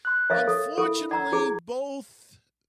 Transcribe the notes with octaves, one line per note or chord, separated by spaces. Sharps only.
C6 F#6
A#4 C#5 E5 F5 A6
A4
E4 A4
F#5 A#5 E6 G#6
E4 G#4